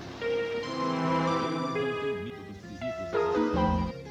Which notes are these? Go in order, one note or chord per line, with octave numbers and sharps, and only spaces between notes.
A#4
E3 C4 C6
D6
G#4
E5
F4 G#4 A#4 A5 A#5 D#6
A#3 D#4 B4
D#2 F3 A3 C5 G5 B5
A1 E2